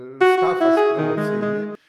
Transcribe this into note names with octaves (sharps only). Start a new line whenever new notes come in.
F#4
F#4
E4
G#4
D#3
G#3
G#3